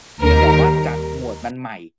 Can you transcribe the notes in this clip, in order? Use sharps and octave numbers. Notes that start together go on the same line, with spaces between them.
D#2 D#3 G3 A#4